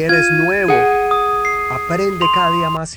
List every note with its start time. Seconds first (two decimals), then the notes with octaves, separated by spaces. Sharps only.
0.09 F4 G#6 D#7
0.68 G#4 F#5
1.11 D#6
1.45 C7
2.21 C6 F7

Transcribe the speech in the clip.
eres nuevo, aprende cada día más